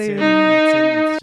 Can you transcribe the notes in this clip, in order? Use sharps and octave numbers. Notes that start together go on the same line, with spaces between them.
D#4